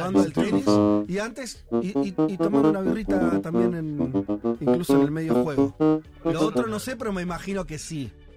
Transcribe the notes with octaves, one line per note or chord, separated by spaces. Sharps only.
G2
E2
G2
G#2
A#2
C#3
D#3
E3
C#3
D#3
E2
G2
E2
G2
A#2
E2
G2
G#2
A#2
B2
C#3
A#2
B2
C#3
D#3
E3
D#3
B2